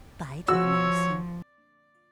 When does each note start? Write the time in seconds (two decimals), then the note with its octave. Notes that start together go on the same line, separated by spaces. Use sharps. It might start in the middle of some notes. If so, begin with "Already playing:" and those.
0.48 F3 F#4 C#5 E6